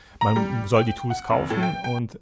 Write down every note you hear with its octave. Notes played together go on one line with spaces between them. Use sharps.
A#5
G3
G5
F#5
F1
A2
G5
G5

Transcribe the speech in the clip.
Man soll die Tools kaufen und